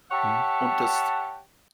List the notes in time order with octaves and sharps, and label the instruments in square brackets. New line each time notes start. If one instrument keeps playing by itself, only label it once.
[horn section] G4 C#5 E5 F#5 A5